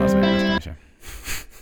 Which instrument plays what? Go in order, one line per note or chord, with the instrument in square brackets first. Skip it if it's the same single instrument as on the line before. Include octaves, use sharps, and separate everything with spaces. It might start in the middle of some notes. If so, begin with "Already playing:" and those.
Already playing: [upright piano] G3 C4
[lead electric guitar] E4